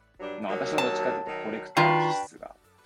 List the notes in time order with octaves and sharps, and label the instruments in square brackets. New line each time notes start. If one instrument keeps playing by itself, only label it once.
[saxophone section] G2 F#3 D4
D#2 F#3
[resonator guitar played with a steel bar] A5
[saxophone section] D#3 F#3
[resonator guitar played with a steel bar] D#3 F4 [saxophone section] D4 F#4 B4 [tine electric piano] G5